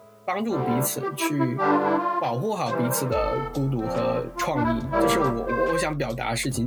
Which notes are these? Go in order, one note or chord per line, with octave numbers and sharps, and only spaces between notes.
D2 D3 G3
G4
E4
E4
G2 D3 G3 D4 G4
F4
E4
F4
C3 E3 G3 C5
A#4
C5
A#4
A4
A#2 F3 C4
F4
D4
E4
A2 G3 A#3 E4
G4
C5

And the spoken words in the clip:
帮助彼此，去保护好彼此的孤独和创意？这是我我我想表达的事情。